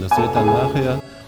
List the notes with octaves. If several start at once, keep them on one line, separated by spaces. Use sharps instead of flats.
G#5
F1 A4 A5
C#3 G#4 G#5
G#5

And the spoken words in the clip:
Das wird dann nachher